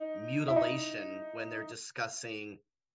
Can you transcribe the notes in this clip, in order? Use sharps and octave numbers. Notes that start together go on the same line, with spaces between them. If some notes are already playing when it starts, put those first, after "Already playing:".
Already playing: D#4
E4
D#4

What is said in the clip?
mutilation when they're discussing,